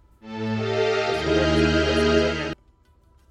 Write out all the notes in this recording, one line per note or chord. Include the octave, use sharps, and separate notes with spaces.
A2 A4
G4 A4 D#5 F5
D#2 E4 G#4 D#5 F6 G6